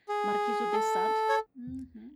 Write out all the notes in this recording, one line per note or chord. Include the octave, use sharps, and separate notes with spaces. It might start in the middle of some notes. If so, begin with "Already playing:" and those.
G#4
A4
C#5